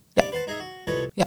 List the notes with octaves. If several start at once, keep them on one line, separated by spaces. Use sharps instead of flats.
G3 D5 D6
B4 C5 F#5 A5
D#4 G#4 D#5 E5 A#5
F#4
C2 F3 A4 B4 C#5 D#5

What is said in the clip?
Ja. Ja.